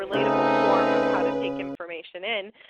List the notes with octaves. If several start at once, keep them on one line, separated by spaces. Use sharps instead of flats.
C#3 A3 C4 D#4 B4